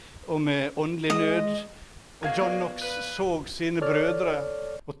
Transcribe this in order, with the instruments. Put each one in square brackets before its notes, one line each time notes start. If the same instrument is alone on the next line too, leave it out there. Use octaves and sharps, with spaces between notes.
[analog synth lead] G#3 [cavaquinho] D#5
[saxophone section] G#3 A#3 F#4 [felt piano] F5 G#6
[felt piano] B3 D5 F5
[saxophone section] B4
[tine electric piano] A4 C#5 D5 F6